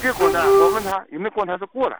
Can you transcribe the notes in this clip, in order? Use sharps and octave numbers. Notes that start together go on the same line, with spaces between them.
G4
G4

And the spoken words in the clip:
结果呢，我问他有没有过，他说过了。